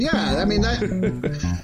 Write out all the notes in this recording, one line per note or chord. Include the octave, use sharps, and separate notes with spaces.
G#3
A1
E3
B1
A2
F#3
B2
D3
F2